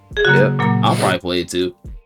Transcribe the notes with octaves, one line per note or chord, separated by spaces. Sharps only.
G#4
C#3 F#3 A#3 F#4
A#2 F#3 A#3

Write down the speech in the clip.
Yep. I'll probably play it too.